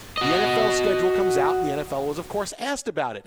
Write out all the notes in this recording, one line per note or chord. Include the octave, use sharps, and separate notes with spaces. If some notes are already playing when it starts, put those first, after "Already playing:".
F#4 D#5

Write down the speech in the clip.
the NFL schedule comes out, and the NFL was, of course, asked about it.